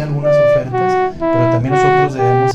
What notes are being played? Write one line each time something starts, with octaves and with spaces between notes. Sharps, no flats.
D5
F#4
E4
F#4
G4